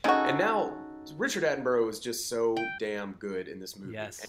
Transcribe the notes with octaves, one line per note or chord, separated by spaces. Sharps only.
C#3 D#4 F#4 A4 G#5
G5